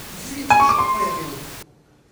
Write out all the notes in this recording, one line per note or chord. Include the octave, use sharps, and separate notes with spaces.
G#5
C#6
D6
C6